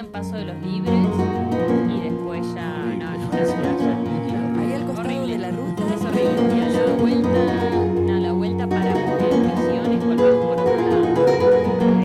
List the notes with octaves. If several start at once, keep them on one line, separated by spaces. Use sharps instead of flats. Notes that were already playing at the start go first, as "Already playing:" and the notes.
Already playing: G#3
F#2
D#3
F#3
F#2 F#3 A#3
G#3
F#2
D#4 F#4
A#2
B3 D#4
F3
A#3 C#4
F3
F3
A#2
F3
A#2
F3
F3 B3 D#4
B3 D#4
F3
C#4 F4
A#2 A#3 C#4
A#2
A#2
F3
F3
A#2
A#2
F3
F3 G#3
G#3
F3 G#3
C#4
G#3 B3
A#2 B3 D#4
A#3 C#4
A#2 A#3 C#4
B3 D#4
A#2 B3 D#4
A#3 C#4
A#2 A#3 C#4
A#3 C#4
F#2 B3 D#4
C#4 F4
F#2 D#4 F#4
F#4 A#4
F#2 F4 G#4
F#2
F#3
F#2
F#3 D#4 F#4
F#4 A#4
G#4
C#3 D#4 F#4
B3 D#4
F3 G#3 B3
A#3 C#4
F3 C#4 F4
B3 D#4
A#2
A#3 C#4
F3
A#3 C#4
A#2 G#4 B4
F3
B4
A#2 F#4 A#4
F4 G#4
F3 F4 G#4
D#4 F#4
A#2 G#4 B4
F#4 A#4
A#2 G#4 B4
F#4 A#4
F#3 G#3 B3
F#3 A#3
A#2